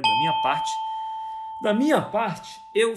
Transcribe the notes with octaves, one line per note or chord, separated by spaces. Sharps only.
A5 G7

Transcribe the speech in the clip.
Da minha parte, da minha parte, eu